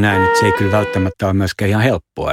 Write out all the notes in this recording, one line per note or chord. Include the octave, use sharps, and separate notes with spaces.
A#4
B4